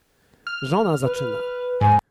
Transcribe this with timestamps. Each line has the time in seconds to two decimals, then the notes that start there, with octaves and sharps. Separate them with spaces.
0.47 F6
1.05 B4
1.81 G#2 G#5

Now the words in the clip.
Żona zaczyna.